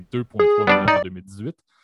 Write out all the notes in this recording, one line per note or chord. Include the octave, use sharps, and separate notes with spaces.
G#4
G3 B3 D4 D5
D#4 D5